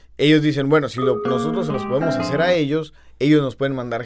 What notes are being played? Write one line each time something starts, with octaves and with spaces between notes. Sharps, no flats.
G#4 D#6
A#3 C5 D6
G#3 G4
C4 D4 B4 E5
F2 G#4 C5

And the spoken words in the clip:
ellos dicen, bueno, si nosotros se los podemos hacer a ellos, ellos nos pueden mandar